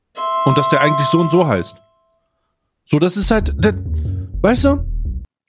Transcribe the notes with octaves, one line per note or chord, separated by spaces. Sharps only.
E5 C6
E1
C#2
F#2
D#2
F#2
F1
E2
D#1
B1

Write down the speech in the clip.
und dass der eigentlich so und so heißt. So, das ist halt, das, weißt du,